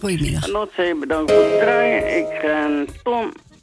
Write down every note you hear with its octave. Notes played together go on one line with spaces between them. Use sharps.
D#3 D#4 E4 G#4 C5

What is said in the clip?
Goedemiddag. En Notzee, bedankt voor het draaien. Ik en Ton,